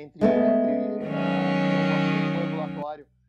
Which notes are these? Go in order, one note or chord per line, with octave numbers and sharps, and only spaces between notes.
G#3 A3 B3
D#3 F#3 C#4